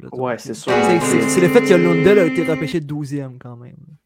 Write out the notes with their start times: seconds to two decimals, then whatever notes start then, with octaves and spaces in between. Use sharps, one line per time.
0.68 G3 B3 F#4 G#4
1.01 D3 F3 G#3 C4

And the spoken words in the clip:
Là, ouais, c'est sûr. C'est le fait que Lundell a été repêché 12e quand même.